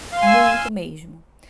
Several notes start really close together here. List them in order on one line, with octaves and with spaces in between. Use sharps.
F5 C6 G#5 E6